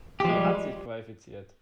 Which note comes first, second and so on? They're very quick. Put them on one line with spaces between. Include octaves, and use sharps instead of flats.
G4 F3 G#3 G3